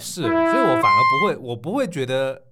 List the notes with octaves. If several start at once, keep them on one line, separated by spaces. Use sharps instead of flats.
E4
C6